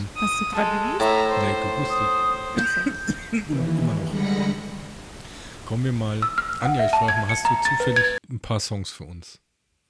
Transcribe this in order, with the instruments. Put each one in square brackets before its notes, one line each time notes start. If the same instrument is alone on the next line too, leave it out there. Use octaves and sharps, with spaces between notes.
[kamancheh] D#6
G#3 A4
[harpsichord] A2 [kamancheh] E5 A#5
[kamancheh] C5
[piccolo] D#6
G6
[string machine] D#2 E3
D3 G3 G#3 B5 A#6 C#7
[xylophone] E6
F6
F#5
E5
A5
G#6
C#7
A#5
A6
B4
G#6